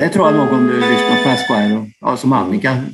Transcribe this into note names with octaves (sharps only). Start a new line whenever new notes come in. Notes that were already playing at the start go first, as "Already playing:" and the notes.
A3 G#4
B3 F#5 A6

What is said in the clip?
det tror jag du lyssnar på och ja, som Annika